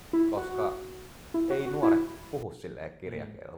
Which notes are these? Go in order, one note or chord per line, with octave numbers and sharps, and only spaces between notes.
E4
F#4
E4
F#4
F#4
E4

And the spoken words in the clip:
Koska ei nuoret puhu silleen kirjakielellä, mm.